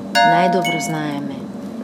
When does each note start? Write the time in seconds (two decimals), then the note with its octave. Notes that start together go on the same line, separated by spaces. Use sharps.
0.15 D5 F5 A#5 F#6 G#6
0.65 C#7 F#7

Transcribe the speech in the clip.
најдобро знаеме